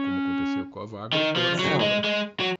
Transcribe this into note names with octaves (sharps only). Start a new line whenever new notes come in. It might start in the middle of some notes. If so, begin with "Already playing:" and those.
Already playing: C#4
D#3
F3
F#3
G#3
G#3
F#3